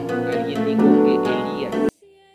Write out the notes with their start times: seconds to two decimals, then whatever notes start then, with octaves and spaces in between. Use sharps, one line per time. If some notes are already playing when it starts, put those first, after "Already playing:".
Already playing: A#2 F3 A#3 C#4
0.09 B3
0.32 A#3
0.55 A3
0.78 F#3 A3 B3 D4 F#4
1.25 G#3
1.72 G3 A3 B3 D4 F#4 A4